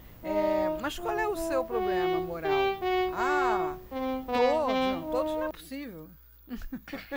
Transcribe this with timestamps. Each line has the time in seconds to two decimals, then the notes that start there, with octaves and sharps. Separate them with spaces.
0.25 D#4
0.98 F4
1.34 E4
1.72 F#4
2.45 G4
2.81 F#4
3.18 F#4
3.91 C4
4.28 B3
4.65 C4
5.02 D#4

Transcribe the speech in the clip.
É, mas qual é o seu problema moral? Ah, todos, não, todos não é possível.